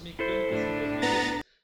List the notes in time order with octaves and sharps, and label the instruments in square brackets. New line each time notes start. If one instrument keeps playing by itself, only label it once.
[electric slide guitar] E4 A4 C5
[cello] A2 D4
[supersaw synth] B3 A#5 A6